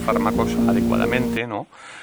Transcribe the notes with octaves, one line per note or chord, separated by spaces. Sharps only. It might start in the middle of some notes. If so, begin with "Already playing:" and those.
Already playing: A#1
A#3
A#1
A#2
A#1
A#3